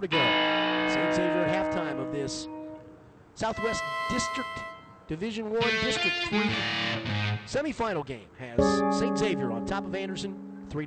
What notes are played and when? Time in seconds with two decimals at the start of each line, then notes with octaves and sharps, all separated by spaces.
0.13 D#4 B4
3.55 E5 C6
5.61 A3
5.97 F4
6.33 G#3
6.49 A2 D5
7.05 E2 G#2
8.58 G3 C#4 G#4 C#5 D5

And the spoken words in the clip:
to go, and St. Xavier at halftime of this Southwest District Division One District Three semifinal game has St. Xavier on top of Anderson, three